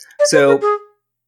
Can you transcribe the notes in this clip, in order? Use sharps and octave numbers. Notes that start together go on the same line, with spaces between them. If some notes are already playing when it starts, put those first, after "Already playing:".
D5
C5
A#4
G#4